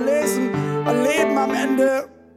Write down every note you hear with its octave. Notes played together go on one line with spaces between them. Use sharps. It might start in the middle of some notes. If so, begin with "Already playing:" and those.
Already playing: A#3 A4
G3
D3 A4
D4
A3 G4
C4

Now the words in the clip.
lesen, erleben am Ende,